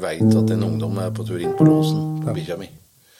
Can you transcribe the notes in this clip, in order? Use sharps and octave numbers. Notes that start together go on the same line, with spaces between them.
A2
G4
D#3